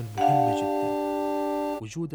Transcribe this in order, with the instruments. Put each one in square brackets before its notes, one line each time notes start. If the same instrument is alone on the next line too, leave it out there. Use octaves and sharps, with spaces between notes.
[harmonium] D4 G4 [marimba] F5 F#5